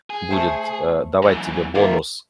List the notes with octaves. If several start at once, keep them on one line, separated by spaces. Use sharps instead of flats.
G#4
A3 C5
F#2 E3
G#2 D#3 A#3 F4 E5